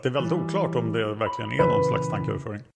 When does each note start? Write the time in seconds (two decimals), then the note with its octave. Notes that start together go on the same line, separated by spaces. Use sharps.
0.20 E3 G3
1.26 B5
1.59 A#2 C#3 E3 B4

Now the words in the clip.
Det är väldigt oklart om det verkligen är någon slags tankeöverföring.